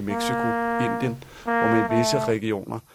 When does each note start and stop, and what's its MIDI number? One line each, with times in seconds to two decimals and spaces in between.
0.10 1.18 58
1.47 1.87 58
1.89 2.29 57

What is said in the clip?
Mexico, Indien, hvor man i visse regioner,